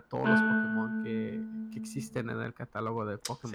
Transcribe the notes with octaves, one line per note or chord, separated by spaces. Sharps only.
A3 F#6 G6